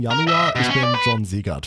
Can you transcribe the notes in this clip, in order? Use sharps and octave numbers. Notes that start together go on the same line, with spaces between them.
A#4
D#5 E5
B2
C#4
D5
B4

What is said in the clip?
Januar. Ich bin John Siegert.